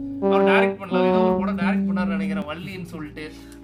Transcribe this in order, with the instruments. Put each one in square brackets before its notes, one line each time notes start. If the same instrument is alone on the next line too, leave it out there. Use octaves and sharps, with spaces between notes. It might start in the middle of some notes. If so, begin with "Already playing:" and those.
Already playing: [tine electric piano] C#4
[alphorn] G3
[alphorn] F#3 [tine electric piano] B3
[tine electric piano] A3
G3
G3